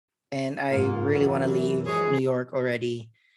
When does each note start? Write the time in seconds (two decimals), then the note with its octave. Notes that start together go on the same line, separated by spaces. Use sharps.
0.70 G#2 A#3 F4
1.13 F#2 E3
1.86 F3 G#3 G#4 C#5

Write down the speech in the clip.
and i really want to leave new york already